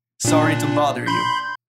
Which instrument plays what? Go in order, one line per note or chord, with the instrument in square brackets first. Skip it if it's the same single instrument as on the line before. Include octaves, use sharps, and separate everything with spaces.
[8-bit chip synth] A#2 D4
B5 C6 G6